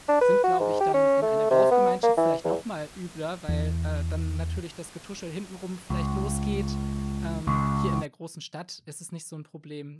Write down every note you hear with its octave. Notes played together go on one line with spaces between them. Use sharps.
D4
B4
F#4
G#2
G4
C#4
A3
C3
B3
A#3
E3
E2
E2
C#2
C#2